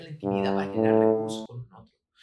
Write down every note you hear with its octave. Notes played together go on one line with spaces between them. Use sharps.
G2
A2